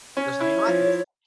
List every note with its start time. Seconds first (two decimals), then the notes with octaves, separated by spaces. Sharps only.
0.16 C#4 C#5
0.41 E4
0.67 F3